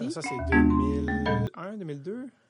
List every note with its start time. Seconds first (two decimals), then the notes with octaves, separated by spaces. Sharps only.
0.24 C#4 F#5 B5
0.39 D#2
0.52 G#3 B3 D4 F4 F#4
0.70 C6
1.08 A3
1.26 A#2 G3 A4 D#5 B5 A6